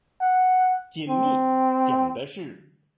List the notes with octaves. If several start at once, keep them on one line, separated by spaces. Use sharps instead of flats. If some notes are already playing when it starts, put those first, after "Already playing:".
F#5
C4